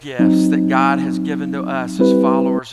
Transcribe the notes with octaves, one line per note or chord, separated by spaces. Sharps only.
F#3 C4 D#4
G3 C4 E4 G4 B4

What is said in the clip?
gifts that God has given to us as followers